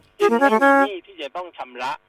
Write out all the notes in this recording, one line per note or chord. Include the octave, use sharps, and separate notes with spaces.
G#4
A#3
C#4
A3
C#4